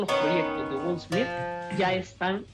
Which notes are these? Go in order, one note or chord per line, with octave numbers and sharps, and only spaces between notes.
D#3 B3 C#4
F3